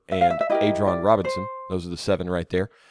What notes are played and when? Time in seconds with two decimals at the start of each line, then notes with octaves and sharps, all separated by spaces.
0.12 E5
0.21 F5
0.30 E5
0.41 E5
0.50 E4 G4 A#4 D#5
0.87 D5
1.25 C5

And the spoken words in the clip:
and Adron Robinson. Those are the seven right there.